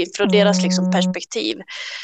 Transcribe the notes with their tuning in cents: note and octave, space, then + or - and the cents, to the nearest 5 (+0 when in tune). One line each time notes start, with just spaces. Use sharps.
F#3 -15